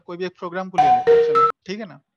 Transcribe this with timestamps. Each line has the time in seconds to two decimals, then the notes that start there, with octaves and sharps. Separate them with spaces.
0.78 F#5
1.07 A#4
1.35 E6